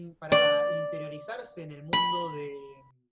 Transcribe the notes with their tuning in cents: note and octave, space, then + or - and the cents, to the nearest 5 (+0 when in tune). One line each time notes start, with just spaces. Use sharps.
D5 +0
B5 -10